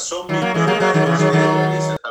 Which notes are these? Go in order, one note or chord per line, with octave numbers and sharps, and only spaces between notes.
D#3 F#3
F#3 A#3
E3 G#3
F#3 A#3
G#3
F#3 A#3
D#3 F#3
C#3 E3
D#3 F#3
D#3 F#3